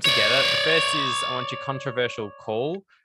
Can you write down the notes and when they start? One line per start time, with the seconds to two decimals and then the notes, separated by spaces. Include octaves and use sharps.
0.05 C#5 D5